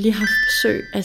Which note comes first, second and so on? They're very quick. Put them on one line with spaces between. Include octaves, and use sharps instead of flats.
B6 G6 A6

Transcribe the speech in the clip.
lige haft besøg af